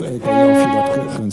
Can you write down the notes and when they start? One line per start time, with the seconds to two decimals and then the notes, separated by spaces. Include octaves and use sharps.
0.24 C#4